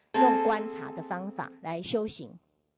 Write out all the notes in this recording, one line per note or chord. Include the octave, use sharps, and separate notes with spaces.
A#3 C4 G#4 A4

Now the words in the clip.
用观察的方法来修行，